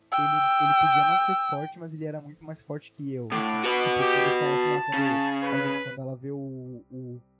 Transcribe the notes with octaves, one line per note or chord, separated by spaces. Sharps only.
G5 E6
A2 D4 F#5 D6
F#4 B4
G4
A5
C#3
B4